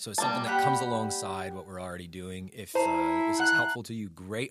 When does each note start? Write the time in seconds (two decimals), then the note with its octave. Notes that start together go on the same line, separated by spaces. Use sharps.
0.18 G3 A#3 A5
0.47 G4 F#5 B5
2.75 E4 C5 A5 A#5 C7
3.40 F#5 F#6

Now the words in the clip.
So it's something that comes alongside what we're already doing. If uh, this is helpful to you, great.